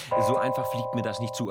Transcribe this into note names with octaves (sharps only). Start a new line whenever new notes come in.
C5 D5 D#5 G5 B5 C6